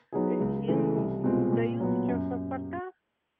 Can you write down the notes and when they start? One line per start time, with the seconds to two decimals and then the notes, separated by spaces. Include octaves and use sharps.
0.12 F#3 B3 D#4 G#4
0.40 C#2
0.68 C#3 E3 A3
0.96 C2
1.24 B2 G#3 C4 F4
1.52 A#2
1.80 F#3 B3
2.08 F#2